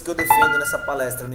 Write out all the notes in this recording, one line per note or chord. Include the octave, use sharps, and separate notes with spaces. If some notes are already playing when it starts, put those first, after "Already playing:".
B6
A5
F6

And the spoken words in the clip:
que eu defendo nessa palestra no